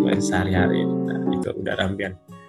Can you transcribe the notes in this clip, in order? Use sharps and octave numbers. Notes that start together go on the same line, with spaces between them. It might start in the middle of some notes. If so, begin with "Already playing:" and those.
Already playing: D3 G3 D4 D#4
C3 F#3 A3 C4
F#3 C4 D4 F#4